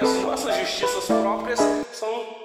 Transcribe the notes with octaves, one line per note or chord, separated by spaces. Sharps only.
C4 A4 B4
D#5 E5 G5
B4
A3 E4 D5 F5
D4 G#4 D#5 E5 G#5 B5